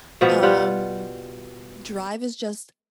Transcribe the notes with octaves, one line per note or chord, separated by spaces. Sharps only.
B2 F3 B3
G3 F4 F#5